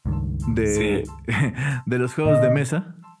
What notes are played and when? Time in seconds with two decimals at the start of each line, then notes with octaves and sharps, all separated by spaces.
0.06 C#2 G2 D#3
2.25 A#2 D3 D#5